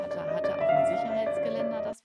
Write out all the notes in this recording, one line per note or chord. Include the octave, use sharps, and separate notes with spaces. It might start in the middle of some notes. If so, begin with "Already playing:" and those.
Already playing: D5
D5
D#5
D5
E5
F5
E5
F5
E5
D5
D5
C#5
D5
D#5